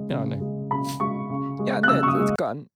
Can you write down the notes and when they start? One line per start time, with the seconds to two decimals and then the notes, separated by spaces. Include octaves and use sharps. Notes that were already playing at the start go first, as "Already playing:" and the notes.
Already playing: C#3 G#3
0.11 C#3
0.40 G#3
0.71 C#3 B5
1.00 G#3 C#6
1.30 C#3
1.59 G#3
1.83 F#6
1.88 C#3 E6
2.03 C#6
2.08 D#6
2.19 G#3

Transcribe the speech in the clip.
ja, nee. Ja, nee, het- kan.